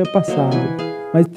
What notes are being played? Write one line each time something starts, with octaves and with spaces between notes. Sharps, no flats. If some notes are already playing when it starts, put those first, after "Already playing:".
D#5
F#3 A#3 C5
E3 B4 G#5
G#4 F5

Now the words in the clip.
é passado. Mas